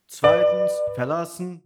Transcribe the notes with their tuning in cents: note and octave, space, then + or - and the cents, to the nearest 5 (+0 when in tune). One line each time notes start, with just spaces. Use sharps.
B4 +0 D5 +30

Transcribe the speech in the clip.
Zweitens, verlassen.